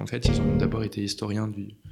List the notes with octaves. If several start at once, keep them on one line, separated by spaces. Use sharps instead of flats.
D1 A#3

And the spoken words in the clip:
En fait, ils ont d'abord été historiens du